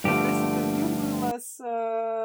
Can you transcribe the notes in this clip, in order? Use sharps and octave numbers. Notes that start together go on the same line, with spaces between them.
G2 D3 F3 A3 G4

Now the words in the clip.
Как раз интервью было с